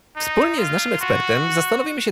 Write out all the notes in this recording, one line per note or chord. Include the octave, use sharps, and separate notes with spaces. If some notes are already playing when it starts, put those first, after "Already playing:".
D#4
F4
F#4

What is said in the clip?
Wspólnie z naszym ekspertem zastanowimy się